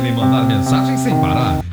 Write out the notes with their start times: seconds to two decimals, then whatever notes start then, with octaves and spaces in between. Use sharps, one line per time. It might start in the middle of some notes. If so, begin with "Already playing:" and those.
Already playing: C4
0.22 C3
0.66 C3
1.11 D#3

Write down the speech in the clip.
me mandar mensagem sem parar.